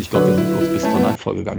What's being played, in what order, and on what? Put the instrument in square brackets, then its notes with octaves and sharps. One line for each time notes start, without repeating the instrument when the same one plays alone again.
[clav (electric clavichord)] D3 F#3 [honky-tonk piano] B4
[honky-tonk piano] E4
E4
[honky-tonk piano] A3 [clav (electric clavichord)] C#4
[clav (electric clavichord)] B3